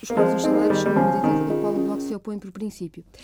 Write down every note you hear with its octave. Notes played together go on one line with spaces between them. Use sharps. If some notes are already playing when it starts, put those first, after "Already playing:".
A#3
F3 G#3 C4
C4 D#4 G#4 D#5
A#3
G#3
D#3 G3 G#4
G3
C#3 F3 C#5 G#5
C3 D#3 C#4
F4 G#4 D#5
C#4